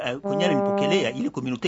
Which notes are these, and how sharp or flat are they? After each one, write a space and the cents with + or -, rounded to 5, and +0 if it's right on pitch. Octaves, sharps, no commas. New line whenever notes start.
G3 +30